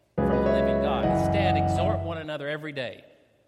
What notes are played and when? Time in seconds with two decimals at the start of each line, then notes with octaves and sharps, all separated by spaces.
0.18 C#2 C#3 F#3 G#4 B4
0.32 B4 D#5
0.46 C#5 E5
1.03 F#1 F#2 E3 D#5 F#5
1.45 D#5 F#5
1.76 E5